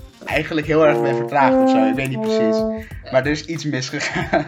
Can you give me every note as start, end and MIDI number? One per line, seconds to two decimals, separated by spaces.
0.83 1.25 46
1.41 1.96 60
2.14 2.79 57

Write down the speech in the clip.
eigenlijk heel erg ben vertraagd of zo. Ik weet niet precies. Maar er is iets misgegaan.